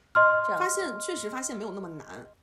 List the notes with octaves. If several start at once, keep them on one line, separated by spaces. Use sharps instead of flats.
D#5 C6 F6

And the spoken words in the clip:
这样发现确实发现没有那么难，